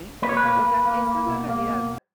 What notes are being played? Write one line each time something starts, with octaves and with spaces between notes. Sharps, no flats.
A#3 B4
C#5
B4
A#3
A#3
A#3
A#3
B2
A#3
B2